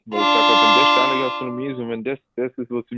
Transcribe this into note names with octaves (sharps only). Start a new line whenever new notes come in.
D4 F4